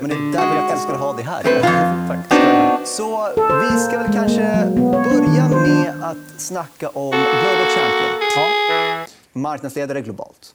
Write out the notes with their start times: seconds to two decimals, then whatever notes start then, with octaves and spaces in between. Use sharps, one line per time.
0.11 D3
0.38 G#3 F#4
1.44 A3 C4 B4
1.63 F2 F4
2.31 B3 C4 D4 D#4 F#4
3.37 A4
3.50 C5
3.70 A#3
4.08 G#3
4.28 A#3
4.54 F#3
4.77 B3
4.93 C#5
5.11 D4
5.27 D#3
5.52 C5
5.66 D4
7.12 A#3 F#4 A4
8.21 G#4
8.69 E3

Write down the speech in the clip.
Men det är därför vi älskar att ha dig här. Ju. Tack. Ska jag här. Så vi ska väl kanske börja med att snacka om Global Champion. Ja marknadsledare globalt.